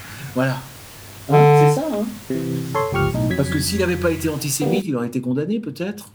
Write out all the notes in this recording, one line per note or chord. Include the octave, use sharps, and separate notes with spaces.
D3
C3 E3
A4 C#5 C6
G1 C#2 F3 G4 C#6 F6
B1 A2 D#4
F2 F#3 G#6 B6
G3 A#3 B3